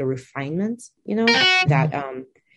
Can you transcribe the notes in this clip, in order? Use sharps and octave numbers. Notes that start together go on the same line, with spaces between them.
A#4
C4
F#4